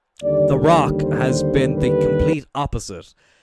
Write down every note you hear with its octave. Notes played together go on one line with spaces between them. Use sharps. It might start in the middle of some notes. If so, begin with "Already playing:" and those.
D#2 D3 G3 D5
C5
B4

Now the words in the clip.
The Rock has been the complete opposite.